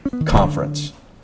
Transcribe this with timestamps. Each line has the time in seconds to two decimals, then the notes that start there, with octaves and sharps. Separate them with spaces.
0.06 C#4
0.13 B3
0.20 D#3
0.28 A#3
0.35 D3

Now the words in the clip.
conference.